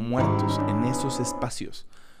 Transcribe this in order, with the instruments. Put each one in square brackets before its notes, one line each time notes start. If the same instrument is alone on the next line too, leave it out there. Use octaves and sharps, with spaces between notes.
[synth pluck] A1 G#2 D#3 G3 [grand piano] E4
[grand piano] D#4
C#4
D4
C#4
B3
C4
B3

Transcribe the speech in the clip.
muertos en esos espacios.